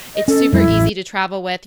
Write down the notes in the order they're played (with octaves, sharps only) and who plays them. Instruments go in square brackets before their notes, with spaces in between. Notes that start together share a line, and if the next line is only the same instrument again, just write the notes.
[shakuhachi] D#5
[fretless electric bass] C#4 [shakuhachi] A4
[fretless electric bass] F2 F#3 G#3 [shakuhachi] E4
[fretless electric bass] A1